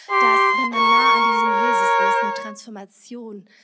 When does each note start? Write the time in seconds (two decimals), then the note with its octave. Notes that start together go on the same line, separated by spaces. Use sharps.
0.11 G4 C6
0.74 A#4 C#6
1.49 C#5